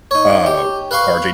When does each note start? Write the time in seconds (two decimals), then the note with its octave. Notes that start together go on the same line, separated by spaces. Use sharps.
0.11 D#4 C#5
0.46 G4
0.91 B4 F5 C6 C#6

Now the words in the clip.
uh, R.J.